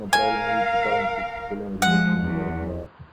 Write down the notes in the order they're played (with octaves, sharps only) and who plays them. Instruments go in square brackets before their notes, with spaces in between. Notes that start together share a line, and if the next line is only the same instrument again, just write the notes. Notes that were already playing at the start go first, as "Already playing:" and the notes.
[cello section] A#4 F5 [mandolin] G#5
[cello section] F3 G#3 [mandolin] F#5
[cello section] E2